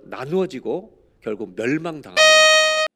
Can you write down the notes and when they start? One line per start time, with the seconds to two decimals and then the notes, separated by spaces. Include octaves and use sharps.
2.17 D#5